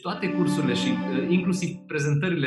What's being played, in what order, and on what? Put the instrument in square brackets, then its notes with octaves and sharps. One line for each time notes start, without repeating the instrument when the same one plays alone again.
[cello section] F#3 C4 D4